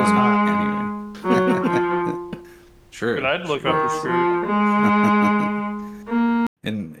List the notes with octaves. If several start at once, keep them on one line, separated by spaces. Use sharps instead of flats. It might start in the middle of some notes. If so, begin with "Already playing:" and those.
Already playing: G#3
F#3
F3
D#3
F3
G#3
A#3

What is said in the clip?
was any- hot. anyway. sure. But I'd look up her skirt. and